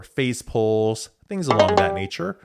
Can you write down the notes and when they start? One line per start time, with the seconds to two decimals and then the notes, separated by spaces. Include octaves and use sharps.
1.50 E3
1.59 D#4
1.68 G#3
1.77 G3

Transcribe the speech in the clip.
face pulls, things along that nature,